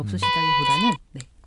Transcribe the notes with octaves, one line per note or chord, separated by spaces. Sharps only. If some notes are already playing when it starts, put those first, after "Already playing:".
B4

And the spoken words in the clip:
없으시다기보다는 네,